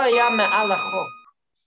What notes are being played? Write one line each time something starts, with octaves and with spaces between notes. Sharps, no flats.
D#6